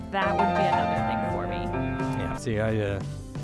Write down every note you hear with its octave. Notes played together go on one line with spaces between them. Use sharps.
F3 D#5 G5
F5 A5
F3
D#5 G5
A2 F5 A5
A2
F3
F3
C3
C3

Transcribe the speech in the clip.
That would be another thing for me. Yeah. See, I uh,